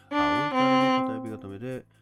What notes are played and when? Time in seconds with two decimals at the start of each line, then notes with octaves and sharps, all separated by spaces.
0.12 D4
0.54 C4